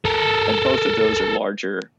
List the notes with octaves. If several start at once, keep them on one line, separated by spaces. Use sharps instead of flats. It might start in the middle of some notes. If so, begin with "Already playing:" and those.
A4 A#4